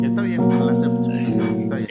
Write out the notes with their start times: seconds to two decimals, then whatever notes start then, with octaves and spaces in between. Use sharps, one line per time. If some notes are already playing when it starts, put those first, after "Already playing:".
Already playing: A#2 F#3 A#3
0.38 B2 F#3 A#3
0.61 A#3
1.27 A2 F#3